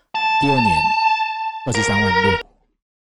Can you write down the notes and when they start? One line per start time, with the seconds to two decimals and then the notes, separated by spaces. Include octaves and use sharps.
0.15 A5
1.75 A#4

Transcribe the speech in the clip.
第二年二十三万六，